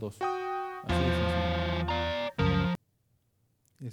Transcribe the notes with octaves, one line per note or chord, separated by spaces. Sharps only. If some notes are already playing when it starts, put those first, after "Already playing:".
F#4 G5 D#6
E2 E3 F3 C5 G6
D5 A#5
C#2 F#2 C#3 F3 A#4